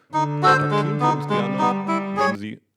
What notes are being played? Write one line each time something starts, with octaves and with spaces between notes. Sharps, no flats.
D3 D#4
F#4 A4 C5
G#3
B3 D#4
G3 G#3
B3 D#4
G3 E4
G#4 C#5